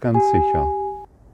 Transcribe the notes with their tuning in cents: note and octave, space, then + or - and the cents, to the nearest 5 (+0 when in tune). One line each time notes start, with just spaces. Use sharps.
G4 +0 G#5 +0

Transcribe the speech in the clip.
ganz sicher,